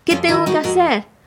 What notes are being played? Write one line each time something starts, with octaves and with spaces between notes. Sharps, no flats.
F2 C#4 F4
D#3 D#4 F#4
G#3 D#4 F#4
F2 F#4 A#4